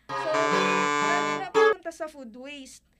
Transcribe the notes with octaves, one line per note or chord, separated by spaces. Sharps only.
C3
D3
F#3 B4
G3
C#4 G#4 A4